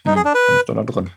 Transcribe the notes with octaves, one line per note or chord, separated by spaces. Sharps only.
D#4
G#4
D4
B4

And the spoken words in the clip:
Ja. dann ist da drin.